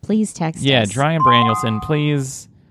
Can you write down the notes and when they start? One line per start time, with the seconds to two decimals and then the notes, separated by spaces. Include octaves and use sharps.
1.20 C6
1.27 G#5
1.34 C#6
1.42 F#5
1.49 D#6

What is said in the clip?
Please text us. Yeah, us. Brian Branielson, please,